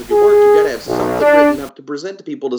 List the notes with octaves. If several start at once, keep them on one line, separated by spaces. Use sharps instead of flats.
G#4
B1
D4